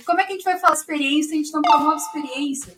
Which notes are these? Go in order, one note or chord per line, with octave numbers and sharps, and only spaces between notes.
F5 A5 D6 D#6